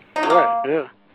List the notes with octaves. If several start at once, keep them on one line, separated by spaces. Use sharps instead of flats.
D#4
F#3
A#3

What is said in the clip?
right. Yeah.